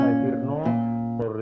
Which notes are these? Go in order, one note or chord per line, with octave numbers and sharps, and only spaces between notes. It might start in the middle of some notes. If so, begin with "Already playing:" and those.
Already playing: A#2 C#4
A#2